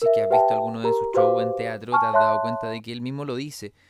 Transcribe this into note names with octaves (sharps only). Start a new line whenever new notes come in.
A#4 E5
G4 B4 E5 F#5 G5 A5
G4 A#4 A#5
F#4 G4 B4 C5 F5 D6
G#5 A5 C#6 F6
C#5 E5 A5 C6 F#6